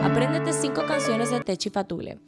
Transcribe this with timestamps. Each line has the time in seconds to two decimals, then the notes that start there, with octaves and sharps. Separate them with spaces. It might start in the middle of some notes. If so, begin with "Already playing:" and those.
Already playing: D3 A3 C#4 E5
0.80 D5
0.92 C#5
1.05 D5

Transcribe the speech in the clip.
Apréndete cinco canciones de Techi Fatule.